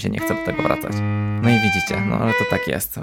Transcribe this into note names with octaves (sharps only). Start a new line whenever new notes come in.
E4
D#4
G#2
G5
G3
B4